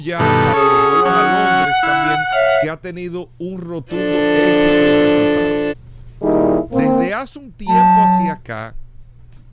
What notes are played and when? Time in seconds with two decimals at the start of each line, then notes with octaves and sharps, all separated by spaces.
0.19 G2 B2 D#3 A4
0.54 C#4 F#4 G#4 D#6
1.05 F#3 C#4 F#5
1.44 F#6
1.83 E4
2.32 C#5 E5 F5
3.92 F3 D4 A4
6.22 A#2 D#3 G3 D#4 E4 G#4
6.73 A#3 C4
7.68 F#3 A5